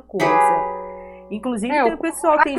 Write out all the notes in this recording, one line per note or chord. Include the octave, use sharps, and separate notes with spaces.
F#3 G4 G#4 B4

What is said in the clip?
coisa. Inclusive é, tem o pessoal, tem